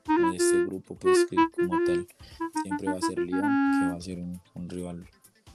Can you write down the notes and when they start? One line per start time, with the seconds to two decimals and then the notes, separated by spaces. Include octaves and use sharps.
0.09 D#4
0.17 F4
0.24 E4
0.39 F4
1.06 F#4
1.16 F4
1.37 E4
1.58 F4
1.72 E4
1.79 F4
2.40 E4
2.56 D#4
2.71 D4
2.86 D4
3.02 E4
3.17 F4
3.32 C#4
3.42 D4
3.48 C#4